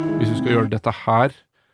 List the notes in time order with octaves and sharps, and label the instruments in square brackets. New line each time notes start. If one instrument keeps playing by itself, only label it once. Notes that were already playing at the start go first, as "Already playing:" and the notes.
Already playing: [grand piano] D#3 E4
G#3
C3